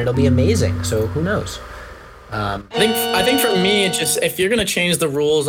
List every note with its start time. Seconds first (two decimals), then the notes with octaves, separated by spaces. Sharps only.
0.14 F#2 B3
2.71 A#3 F#5